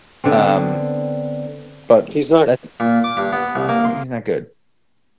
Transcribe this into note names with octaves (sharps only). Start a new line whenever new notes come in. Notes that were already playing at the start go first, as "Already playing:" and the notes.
D3 B3 C4
A#2
D6
G2
B3
C2
A#3
C6